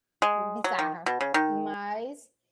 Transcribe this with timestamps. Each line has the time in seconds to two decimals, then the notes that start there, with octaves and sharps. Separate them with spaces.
0.22 G#3
0.64 F#3
0.79 D#3
1.06 B2
1.21 C#3
1.34 D#3